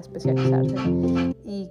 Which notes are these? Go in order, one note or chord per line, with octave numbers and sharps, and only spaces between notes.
C3
C3
C3
F2
C4